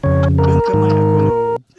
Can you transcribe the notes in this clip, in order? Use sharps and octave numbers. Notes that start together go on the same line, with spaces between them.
F2 C#3 C#5
A#4
G#2 D#3